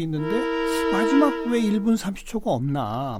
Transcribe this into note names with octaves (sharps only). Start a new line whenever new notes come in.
E4 A#4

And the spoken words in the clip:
있는데 마지막 왜 1분 30초가 없나